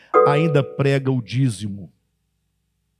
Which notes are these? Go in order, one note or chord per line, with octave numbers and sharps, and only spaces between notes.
F#4 A4 B4 D5 F#5 D#6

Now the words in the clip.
ainda prega o dízimo?